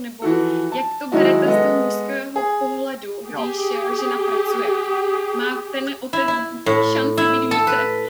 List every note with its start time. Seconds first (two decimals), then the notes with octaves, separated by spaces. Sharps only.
0.22 E3 F3 F#4 A4
0.72 A5
1.12 D#3 F#3 G#3 E4 F#4 D#5
1.46 G#3 B3 A4 B4 D#5
2.36 G#4
3.24 G4 G#4
6.13 E4
6.28 E4
6.66 A2
7.18 E4
7.51 A4
7.67 B4